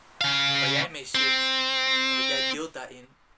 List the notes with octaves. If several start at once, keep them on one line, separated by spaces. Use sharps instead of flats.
C#3 F5
C4